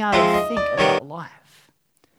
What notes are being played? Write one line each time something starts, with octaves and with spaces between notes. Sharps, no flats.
F3 G#3 C4 E5
D#5
D5
D#3 G3 B3 C#5